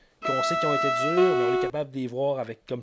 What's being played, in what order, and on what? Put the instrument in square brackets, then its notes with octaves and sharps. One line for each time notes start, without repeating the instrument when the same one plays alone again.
[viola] E5
[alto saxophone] F#4